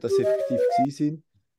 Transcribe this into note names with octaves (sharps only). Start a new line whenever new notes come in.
G4
D#5
C#5
B4
F5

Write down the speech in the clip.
das effektiv gewesen sind,